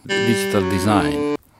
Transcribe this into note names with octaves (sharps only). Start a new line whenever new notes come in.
G3
F#3
D3
D3